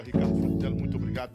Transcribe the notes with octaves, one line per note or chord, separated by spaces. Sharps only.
A1 F#2 A2